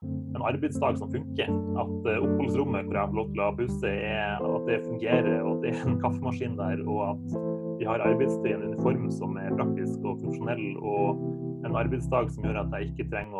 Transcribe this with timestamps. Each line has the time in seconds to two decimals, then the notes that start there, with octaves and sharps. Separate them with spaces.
0.02 F#2 D3 A3 C4
0.75 F#2 D3 A3 C4
1.48 F#2 F#3 A3 D4 A4
2.21 F#2 F#3 A3 D4 A4
2.94 D2 D3 G3
3.67 D2 D3 G3
4.39 E3 B3 E4 A4 C5
5.12 E3 B3 E4 A4 C5
5.86 G2 E3 B3
6.59 G2 E3 B3
7.32 E3 A3 E4 A4 C5
8.05 E3 A3 E4 A4 C5
8.78 A2 E3 A3 C4 F#4
9.50 A2 E3 A3 C4 F#4
10.23 C3 E3 B3 E4 G4
10.96 C3 E3 B3 E4 G4
11.70 C2 C3 E3
12.42 C2 C3 E3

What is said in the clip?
en arbeidsdag som funker. At eh, oppholdsrommet hvor jeg får lov til å pusse, er, at det fungerer, og at det er en kaffemaskin der. Og at vi har arbeidstid i en uniform som er praktisk og funksjonell. og en arbeidsdag som gjør at jeg ikke trenger